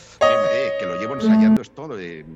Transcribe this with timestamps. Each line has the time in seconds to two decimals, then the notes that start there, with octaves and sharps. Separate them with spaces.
0.21 C#5 D#5
1.21 A3